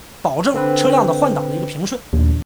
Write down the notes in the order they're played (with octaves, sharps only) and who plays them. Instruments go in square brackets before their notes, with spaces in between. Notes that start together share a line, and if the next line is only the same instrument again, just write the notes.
[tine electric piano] D3 C4 B4
[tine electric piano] A#1 [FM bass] D#2